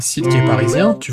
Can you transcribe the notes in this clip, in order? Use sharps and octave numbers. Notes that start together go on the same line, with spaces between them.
E4
C3 F4
E4
F4
C5
D5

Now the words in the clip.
site qui est parisien, tu